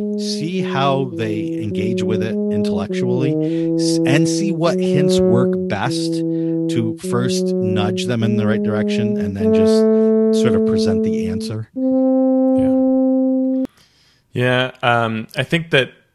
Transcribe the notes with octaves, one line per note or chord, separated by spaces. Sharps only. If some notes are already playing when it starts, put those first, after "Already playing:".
Already playing: G#3
F#3
E3
F#3
G#3
F#3
D#3
E3
F#3
E3
F#3
G#3
A3
C4